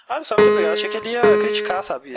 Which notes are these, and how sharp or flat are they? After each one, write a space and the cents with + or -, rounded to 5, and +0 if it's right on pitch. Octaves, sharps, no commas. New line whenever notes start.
G#3 +20
G#3 +20